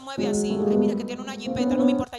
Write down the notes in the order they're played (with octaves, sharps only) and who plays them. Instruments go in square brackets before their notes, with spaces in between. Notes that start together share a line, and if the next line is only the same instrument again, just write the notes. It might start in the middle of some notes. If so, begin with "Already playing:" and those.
[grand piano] F#3 G#3
G3 A3
G#3 A#3
A3 B3
A#3 C4
B3 C#4
C4 D4
B3 C#4